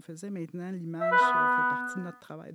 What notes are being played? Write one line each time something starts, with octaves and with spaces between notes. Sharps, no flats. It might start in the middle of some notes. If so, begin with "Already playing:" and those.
E5
B4
B3